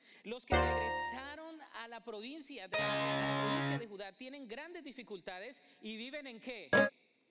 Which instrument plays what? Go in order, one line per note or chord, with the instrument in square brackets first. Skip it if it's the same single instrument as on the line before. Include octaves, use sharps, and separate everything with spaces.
[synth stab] D#2 C5 [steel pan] F4 D5 F#5 [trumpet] A#5
[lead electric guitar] C#3 D#5
[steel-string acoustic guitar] G3 G#3 C#4 [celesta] G#6